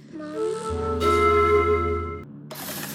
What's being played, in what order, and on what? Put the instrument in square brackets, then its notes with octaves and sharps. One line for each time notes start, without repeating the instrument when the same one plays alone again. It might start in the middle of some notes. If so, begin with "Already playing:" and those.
[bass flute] A4
[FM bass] E2
[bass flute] F4 [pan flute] G#4 [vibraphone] E6